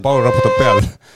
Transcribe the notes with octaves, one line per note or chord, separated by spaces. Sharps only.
C5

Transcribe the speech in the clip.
Paul raputab pead.